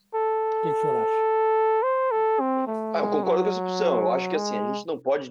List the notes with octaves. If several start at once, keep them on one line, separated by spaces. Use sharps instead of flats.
A4
C5
A4
C4
A3
G#3
F#3
G#3